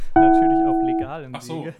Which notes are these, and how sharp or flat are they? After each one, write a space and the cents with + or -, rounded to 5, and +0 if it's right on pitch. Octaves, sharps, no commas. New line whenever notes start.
E4 +0 F#5 +25